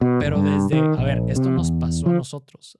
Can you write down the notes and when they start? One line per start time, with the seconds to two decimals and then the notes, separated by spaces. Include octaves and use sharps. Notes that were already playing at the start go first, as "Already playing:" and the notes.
0.01 B2
0.21 F#1
0.35 G2
0.72 D#3
0.98 A#1
1.36 C3
1.57 E2
2.06 F3